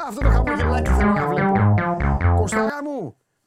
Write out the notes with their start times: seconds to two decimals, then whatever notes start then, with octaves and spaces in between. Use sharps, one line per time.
0.21 A1
0.47 D4
0.59 D#2
0.85 C2
1.00 G#3
1.16 D3
1.38 G3
1.55 G#2
1.78 F3
2.00 C#2
2.21 F2
2.52 A3